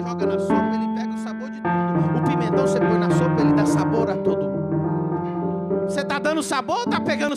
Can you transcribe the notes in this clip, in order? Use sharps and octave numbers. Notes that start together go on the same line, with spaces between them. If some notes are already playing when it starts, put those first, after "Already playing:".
Already playing: F3
G3
A3
F3
D#3
F3
G3
F3
D#3
D3
D#3
G3
G3
D#3
D#3
F3
F3
F3
G3
G3
A3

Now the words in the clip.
joga na sopa, ele pega o sabor de tudo. O pimentão você põe na sopa, ele dá sabor a todo. Você está dando sabor ou está pegando